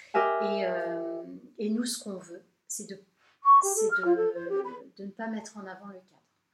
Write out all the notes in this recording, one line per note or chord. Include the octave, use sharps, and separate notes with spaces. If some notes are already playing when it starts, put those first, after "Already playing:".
G4 A#4 D#5 E5 G#5
C#6
G4
A4
F6
F4
A4
C5
G4
B5